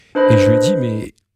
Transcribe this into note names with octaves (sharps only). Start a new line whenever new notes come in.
D4 B4 C5 D#5 B5